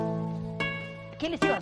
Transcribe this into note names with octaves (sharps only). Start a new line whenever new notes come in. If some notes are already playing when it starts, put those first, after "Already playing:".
Already playing: A2 E3 A3
C#5
G4